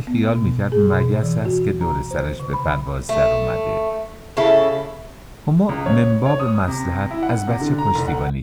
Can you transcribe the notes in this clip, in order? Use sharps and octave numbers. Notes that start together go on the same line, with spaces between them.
B3
B2
G#4
B2
E3
F#4
A#5
C5
C#3
B5
A3
C#3 E4 A4
C#2
C#5
C#5
D#6
C3
E4
F#5
C3
D3
A#5
F1
F#5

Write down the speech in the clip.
خیال می‌کرد مگس است که دور سرش به پرواز در اومده. هما منباب مسلحت از بچه پشتیبانی